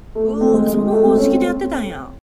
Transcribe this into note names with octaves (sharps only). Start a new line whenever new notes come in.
A3
A3
C4
G#3
G#3
A3
C4
C#4
C4